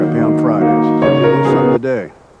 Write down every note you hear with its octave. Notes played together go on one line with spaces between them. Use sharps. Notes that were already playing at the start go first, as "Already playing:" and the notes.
Already playing: D#3 F#3 A#3 D#4
D#3
F#3 A#3 D#4
C#3 C#5
A#4
F#3 B3 D#4 G#4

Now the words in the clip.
I pay on Fridays, so you get a little something today.